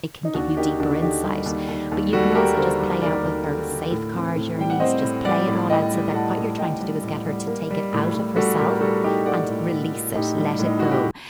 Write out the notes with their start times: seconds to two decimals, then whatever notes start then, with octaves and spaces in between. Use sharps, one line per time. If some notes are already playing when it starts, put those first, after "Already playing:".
0.25 D#4
0.34 D#2 D4 F#4
0.57 A#3 D#4 G4
0.79 D#2 D4 F#4
1.01 D3 D#4 G4
1.25 G3
1.46 D#2
1.68 D#2
1.91 D#2
2.13 G3 F#4 A4
2.28 A4
2.35 A#3 G4 A#4
2.57 D3 A4 C5
2.80 G3
3.02 D#2 A#4 D5
3.25 D#2
3.46 D3
3.69 D3
3.91 A2
4.14 C4
4.35 A2
4.59 G3 G5
4.70 F#5
4.80 C4 C5 D#5
5.02 A2
5.25 G3 D5 F#5
5.47 A2
5.70 A2 D#5 G5
5.92 G3
6.13 A2 F#5 A5
6.37 A2
6.58 A2 D#5 G5
6.81 G3
7.03 A2
7.26 G3
7.47 A#3
7.70 G3
7.93 A2
8.14 A2
8.36 G3 F#4 A4
8.59 A2 G4 A#4
8.81 G3 F#4 A4
9.03 G3 D#4 G4
9.26 A#3 D5 F#5
9.49 A2
9.70 A2
9.93 A2
10.15 A2 D#4 G4
10.38 G3
10.59 A2
10.66 D#4
10.79 A2 F#4
10.91 G4